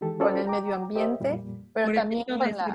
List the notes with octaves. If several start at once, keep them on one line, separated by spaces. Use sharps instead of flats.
D#3 E3 G#3 G4 A4
C#4 F4 F#4 A4 C5 D5
G5 A#5 D6
G4 A#4 C5 D#5 E5
F2 A#2 G3